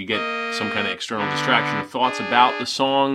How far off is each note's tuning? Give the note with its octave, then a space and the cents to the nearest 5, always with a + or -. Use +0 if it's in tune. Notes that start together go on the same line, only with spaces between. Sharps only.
A#3 -15 D#5 +0
D3 +5 B3 +0
D4 +0 G#4 -10